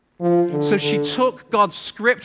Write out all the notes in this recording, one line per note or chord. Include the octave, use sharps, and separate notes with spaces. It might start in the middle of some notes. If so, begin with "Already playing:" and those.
F3
D3
D3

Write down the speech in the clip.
So she took God's script